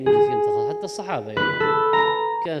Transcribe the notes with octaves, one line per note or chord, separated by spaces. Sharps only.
G#4
B4
A4
A#5